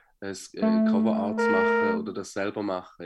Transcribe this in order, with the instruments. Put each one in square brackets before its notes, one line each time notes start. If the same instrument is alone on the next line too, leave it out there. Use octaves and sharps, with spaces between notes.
[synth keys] A3
[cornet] A#4